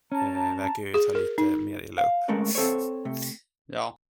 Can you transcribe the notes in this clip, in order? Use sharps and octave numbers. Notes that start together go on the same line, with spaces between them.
C#4 A5 A#5
G#4
A#4
D#4
F5
G#3 A3 C#4 A#4 B4
C4 A4 C5 C#5
C3 A3